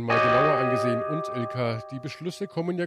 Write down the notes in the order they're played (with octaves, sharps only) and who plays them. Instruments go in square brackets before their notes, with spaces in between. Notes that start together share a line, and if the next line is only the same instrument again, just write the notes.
[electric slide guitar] F#4 G4 C#5 D#5 G#5